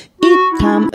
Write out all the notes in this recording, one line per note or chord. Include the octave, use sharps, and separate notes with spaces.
F#4
E4
D4
E4